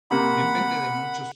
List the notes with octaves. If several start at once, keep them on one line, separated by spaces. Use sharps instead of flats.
C3 A#3 F#5 B5